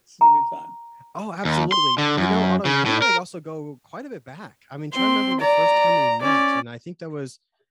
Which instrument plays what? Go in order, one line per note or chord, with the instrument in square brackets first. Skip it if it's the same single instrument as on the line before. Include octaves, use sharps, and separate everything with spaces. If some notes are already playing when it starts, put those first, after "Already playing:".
[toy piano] A#5
[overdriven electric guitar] D#2
C6
D3
F#2
C#3
A2
A#4
[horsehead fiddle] C4 [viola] C6
[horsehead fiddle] D5 [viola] A#5
[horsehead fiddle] C#4 [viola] D5